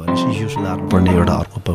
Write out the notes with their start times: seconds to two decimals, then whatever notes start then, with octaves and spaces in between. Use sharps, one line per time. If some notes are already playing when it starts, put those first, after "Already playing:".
0.08 C2 F3 C4 C5 C6
0.35 C#3 A4
0.56 G#2 D3 A#5
0.90 F#3 G3 A3 B3
1.08 B2 D#3 F3 G#3 D#5 A#5